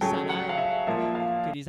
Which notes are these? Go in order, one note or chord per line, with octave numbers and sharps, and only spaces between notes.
C#3 F#3 A3 G5
F#5
F5
E5
A#2 F3 A#3 E5
F5